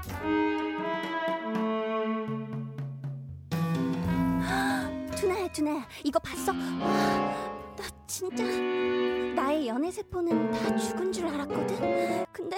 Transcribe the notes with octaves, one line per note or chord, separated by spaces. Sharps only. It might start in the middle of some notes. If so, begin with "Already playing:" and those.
D#4 G#4
E4
A3
E3
C3
F2
C3
D#4
D#5
C4 F4
D3 G#3 C4 F#4 G#4 C#5 D#5 F5
B3 D4 F#4
C3 D#3 A3 A#3 A#4
G#3 A3 G4 A#4
G2
C3 G3 A#3 B3 G#4
A3 C#4 F4
F#3 E4 F#4